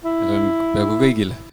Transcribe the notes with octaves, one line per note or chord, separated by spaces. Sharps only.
E4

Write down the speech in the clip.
Neil on peaaegu kõigil.